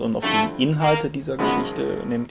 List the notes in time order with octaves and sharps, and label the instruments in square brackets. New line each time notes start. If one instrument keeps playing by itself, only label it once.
[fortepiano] F2 D3 G3 C4 E4 [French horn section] A3
[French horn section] A#3
[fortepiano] G#1 F#2 C#3 F3 G#3 [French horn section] B3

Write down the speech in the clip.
und auf die Inhalte dieser Geschichte nimmt